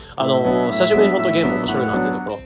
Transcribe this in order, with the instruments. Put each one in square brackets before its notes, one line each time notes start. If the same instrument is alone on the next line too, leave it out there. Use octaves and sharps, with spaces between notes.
[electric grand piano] A2 [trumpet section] E5
[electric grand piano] F#3 B3 D4
[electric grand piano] A2 [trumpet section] E5
[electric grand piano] F#3 B3 D4
[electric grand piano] A2 [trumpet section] E5
[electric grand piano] F#3 B3 D4
[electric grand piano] A2 [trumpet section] F#5
[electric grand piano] F#3 B3 D4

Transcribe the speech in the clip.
あのー、久しぶりに本当ゲーム面白いなっていうところ。